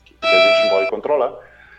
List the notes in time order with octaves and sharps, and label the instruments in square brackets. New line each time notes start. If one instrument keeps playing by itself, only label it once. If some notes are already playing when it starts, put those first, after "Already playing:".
[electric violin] E5 D7